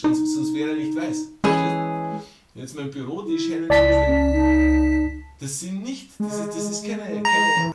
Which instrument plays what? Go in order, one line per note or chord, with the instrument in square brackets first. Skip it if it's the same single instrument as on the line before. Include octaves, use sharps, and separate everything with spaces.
[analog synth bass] D#4
[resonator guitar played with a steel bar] E3 C#4 G#4 [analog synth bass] G#3
[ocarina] E4
[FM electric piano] C#2 A5 B6 [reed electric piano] D5
[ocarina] C#4
D#4
[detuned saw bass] G#3
[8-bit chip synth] A#5
[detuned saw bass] E3